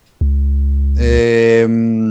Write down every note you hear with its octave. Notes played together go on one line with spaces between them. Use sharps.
C#2